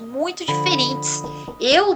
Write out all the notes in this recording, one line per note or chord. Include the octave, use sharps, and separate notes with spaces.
D3 F3 B5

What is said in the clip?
muito diferentes. Eu